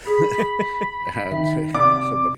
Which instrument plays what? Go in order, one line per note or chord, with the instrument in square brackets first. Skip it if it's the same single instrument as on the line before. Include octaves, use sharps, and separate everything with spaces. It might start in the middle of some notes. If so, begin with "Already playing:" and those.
[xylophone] G#4 [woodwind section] B5
[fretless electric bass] D#3 [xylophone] E5
[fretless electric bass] C3 [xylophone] D5 [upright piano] D6